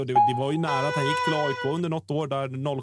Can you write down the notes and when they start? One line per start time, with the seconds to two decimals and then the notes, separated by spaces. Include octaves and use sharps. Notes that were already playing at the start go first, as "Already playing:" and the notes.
0.15 G#5
0.67 B4